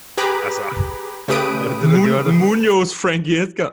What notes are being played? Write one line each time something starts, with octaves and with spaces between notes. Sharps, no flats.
G4 G#4 B4 A#5 B5 D6
C#3 A3 G4 B4 D#6 D7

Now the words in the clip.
Altså, Var det det, der gjorde det? Munoz, Frankie Edgar.